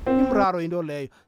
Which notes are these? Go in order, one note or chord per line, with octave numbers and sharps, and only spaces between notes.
C4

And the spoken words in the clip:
imraro into leyo.